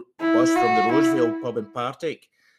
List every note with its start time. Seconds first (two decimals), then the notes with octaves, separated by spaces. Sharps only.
0.20 E4
0.55 F#4
0.91 E4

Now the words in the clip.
bus from the Rosevale pub in Partick,